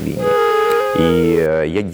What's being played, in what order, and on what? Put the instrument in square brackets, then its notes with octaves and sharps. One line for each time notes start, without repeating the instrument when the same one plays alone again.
[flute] C5
[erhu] G#4 [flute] B4
[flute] A#4
A4
A#4
C5
B4
A#4
A4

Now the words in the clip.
війні. І е,